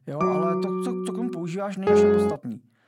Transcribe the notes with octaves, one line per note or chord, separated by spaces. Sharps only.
F#3 D6
F#2 G#3 G#4